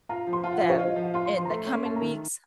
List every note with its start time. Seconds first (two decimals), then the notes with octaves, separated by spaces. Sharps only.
0.09 F4 A#5
0.27 F3
0.33 C6
0.44 F4 A5
0.52 F#5
0.62 F3 F5
0.70 C#5
0.79 F4 D#5
0.90 D#5
0.96 F3
1.03 F5
1.14 F4 C6
1.26 C6
1.32 F3
1.37 C6
1.45 A#5
1.50 A3 C6
1.67 C#4
1.85 A3 A5
1.96 A#5
2.02 D#3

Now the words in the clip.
them in the coming weeks.